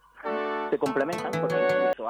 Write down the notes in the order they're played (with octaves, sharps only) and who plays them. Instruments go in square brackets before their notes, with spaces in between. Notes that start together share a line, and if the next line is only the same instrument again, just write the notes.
[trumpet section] A3 D4 F#4 A4 D5
[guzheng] A3
A3
B3
E3
[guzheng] F#3 [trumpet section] D4 F#4 C#5 F#5
[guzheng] F#3